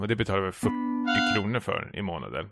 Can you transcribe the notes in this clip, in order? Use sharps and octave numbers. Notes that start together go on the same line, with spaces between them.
B3 D4 B5
F5 F#5